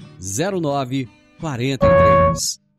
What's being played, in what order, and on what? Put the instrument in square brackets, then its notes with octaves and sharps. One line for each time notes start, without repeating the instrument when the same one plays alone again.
[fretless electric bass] F1 A#1 E2 [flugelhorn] C#5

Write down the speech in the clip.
0943.